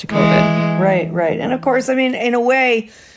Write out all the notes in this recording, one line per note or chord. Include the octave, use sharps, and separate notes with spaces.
E3 G#3